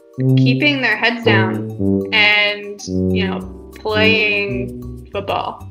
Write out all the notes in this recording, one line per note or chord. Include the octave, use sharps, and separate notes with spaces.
C3
A2
G2
F#2
G2
B2